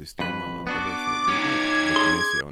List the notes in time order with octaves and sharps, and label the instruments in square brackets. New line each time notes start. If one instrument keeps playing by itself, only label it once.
[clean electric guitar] F2 B4
[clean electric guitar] B3 D4 F#4 [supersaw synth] D6
[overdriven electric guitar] C#4 D#4 [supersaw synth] G#6
[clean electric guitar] G#4 C6